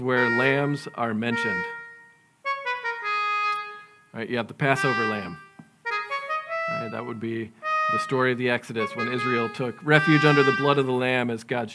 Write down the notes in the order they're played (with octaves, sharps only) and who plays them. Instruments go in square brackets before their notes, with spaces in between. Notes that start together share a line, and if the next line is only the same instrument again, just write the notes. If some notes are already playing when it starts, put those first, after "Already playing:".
[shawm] A#4
A#4
C#5
B4
A#4
G#4
G4
A#4
G#4
C#5
D#5
E5
D#5
C#5
G#4
G#4
G4